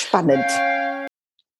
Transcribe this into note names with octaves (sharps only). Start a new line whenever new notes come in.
C#4 F5 G5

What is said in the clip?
spannend.